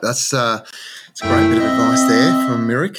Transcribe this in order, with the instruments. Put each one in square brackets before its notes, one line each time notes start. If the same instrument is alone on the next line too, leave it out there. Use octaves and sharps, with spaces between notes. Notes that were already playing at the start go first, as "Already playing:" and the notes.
[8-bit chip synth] F#2 A3 G5 [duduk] E4 [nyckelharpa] E5
[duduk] C4 [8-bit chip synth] D#5